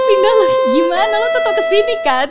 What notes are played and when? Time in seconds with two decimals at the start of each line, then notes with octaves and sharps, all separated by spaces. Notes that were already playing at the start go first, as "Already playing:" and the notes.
Already playing: C5
0.96 E5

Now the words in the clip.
pindah lo gimana lo tetap ke sini kan